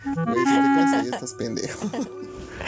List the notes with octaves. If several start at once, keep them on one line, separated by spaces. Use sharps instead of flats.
C#4
E3
A#3
F4
C#4